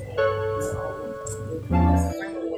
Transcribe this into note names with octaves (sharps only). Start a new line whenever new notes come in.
A4 C#5 C#6 F#6
E2 F3 C#4 F5 A5